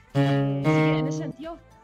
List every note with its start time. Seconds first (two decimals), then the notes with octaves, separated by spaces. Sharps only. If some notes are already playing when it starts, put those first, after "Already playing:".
0.15 C#3
0.65 D#3